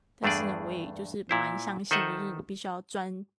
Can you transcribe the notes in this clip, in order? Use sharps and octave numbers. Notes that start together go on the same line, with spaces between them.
E2 G2 A3 D4 G#4 D5
A#2 E4 C5
D#3 A4 C5 D#5 E5 F#5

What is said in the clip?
但是呢，我也就是蛮相信，就是你必须要专